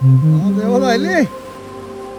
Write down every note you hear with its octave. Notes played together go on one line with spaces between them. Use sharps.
C3
D#3
G3
G3